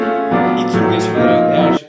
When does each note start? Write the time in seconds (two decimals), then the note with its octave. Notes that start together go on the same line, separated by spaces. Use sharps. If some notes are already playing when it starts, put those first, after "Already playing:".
Already playing: A3 C#4 F4 G#4
0.31 A#2 F#3 B3 D4
0.73 A2 F#3 A3
1.15 A#2 F3 A#3 D#4
1.57 C#3 F#3 B3 E4